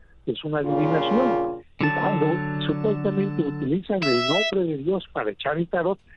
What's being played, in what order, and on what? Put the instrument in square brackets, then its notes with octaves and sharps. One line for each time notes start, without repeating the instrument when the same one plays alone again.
[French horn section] G2 A#2 C#3 F4
[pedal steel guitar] D3 F#3 A5
[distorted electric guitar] E5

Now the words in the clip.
es una adivinación. Y cuando supuestamente utilizan el nombre de Dios para echar el tarot,